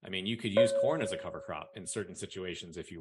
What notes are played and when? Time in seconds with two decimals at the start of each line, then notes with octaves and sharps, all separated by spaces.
0.57 C#5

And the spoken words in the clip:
I mean, you could use corn as a cover crop in certain situations if you